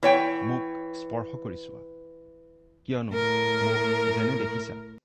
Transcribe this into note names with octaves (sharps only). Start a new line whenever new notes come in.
E3 C#5 G5
A2 A#4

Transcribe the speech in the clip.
মোক স্পৰ্শ কৰি চোৱা। কিয়নো মোক যেনে দেখিছা